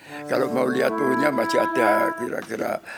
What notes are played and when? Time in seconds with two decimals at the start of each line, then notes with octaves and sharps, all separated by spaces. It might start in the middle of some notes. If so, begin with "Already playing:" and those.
0.07 D3
0.48 A3
0.89 E4
1.31 E4
1.72 E4